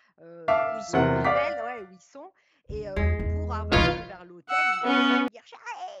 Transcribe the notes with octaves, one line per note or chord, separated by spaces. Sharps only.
E5 F5 A5 D6
E2 C3 A#4 F#5
D5 F5 F#5 D6 B6
D3
E2 G#3
E2
B2 E3 D#4 F4 B4 C#5
F#5 E6
B3 C#4